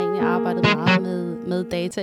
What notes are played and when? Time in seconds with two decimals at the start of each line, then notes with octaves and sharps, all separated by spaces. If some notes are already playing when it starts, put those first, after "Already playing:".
Already playing: G#4
0.20 A#3
0.65 G#3
0.87 F#3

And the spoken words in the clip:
egentlig arbejdet meget med, med data